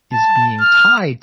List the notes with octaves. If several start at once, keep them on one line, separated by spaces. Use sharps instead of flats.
A5
F6